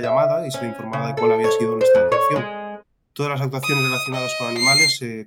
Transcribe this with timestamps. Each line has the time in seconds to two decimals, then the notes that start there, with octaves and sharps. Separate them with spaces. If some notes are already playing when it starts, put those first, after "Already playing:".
0.04 E5
0.54 C#4
0.93 C#3
1.17 A4
1.44 C#5
1.81 C5
1.95 F2
2.12 C#5
2.36 G#3
3.63 D#6
4.14 D#5
4.57 C7